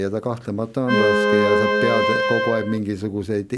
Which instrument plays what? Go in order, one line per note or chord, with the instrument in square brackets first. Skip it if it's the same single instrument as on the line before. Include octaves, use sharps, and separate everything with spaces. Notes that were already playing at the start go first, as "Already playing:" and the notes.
[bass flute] G#3 [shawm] C5